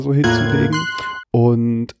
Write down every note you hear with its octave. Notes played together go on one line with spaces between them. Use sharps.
E2 A2 A#3 F4 F#6 G#6
C6 F#6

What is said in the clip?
so hinzulegen. Und